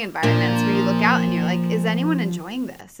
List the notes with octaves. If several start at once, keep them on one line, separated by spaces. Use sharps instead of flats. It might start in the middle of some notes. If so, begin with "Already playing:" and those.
A#2 F3 A#3 D4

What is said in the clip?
environments where you look out and you're like is anyone enjoying this?